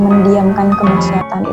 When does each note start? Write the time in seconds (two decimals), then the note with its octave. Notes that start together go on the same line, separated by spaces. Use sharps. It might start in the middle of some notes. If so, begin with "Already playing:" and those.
0.10 G#2 G3 D#6
0.72 D#6
0.83 F2 D#3 G3 C#6